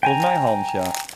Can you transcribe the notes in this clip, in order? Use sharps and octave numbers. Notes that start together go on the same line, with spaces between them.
G5 G#5 A#5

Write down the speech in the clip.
Volgens mij Hans, ja.